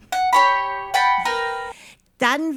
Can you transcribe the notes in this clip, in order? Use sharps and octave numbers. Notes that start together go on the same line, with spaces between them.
F#5
G4 C#5 B5
F#5 G5 A5 B5
A#4 B4 G5